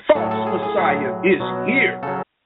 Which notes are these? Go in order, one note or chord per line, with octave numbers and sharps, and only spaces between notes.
A2 F#3 A4
A4
G#4
G#4
A2 F#3
B2 F#3
C#3 F#3 A4